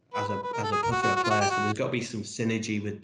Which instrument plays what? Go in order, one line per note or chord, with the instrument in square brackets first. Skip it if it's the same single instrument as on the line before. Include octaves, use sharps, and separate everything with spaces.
[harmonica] B4
B4
B4
A#4
A4
G#4
A#4
F#4
F#4
F#4
F4
F#4
G4
F#4